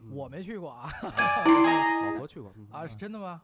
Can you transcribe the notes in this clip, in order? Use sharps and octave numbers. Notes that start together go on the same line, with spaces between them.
D5 G#5
E4 D5 C6
G#4 D#5 A#5